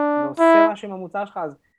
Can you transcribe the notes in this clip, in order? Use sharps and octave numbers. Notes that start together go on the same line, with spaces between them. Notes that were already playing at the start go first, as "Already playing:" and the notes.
Already playing: D4
E4